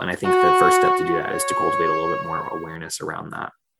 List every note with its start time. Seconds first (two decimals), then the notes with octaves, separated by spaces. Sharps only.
0.24 F#4
1.30 C#5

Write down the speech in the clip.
And I think the first step to do that is to cultivate a little bit more awareness around that.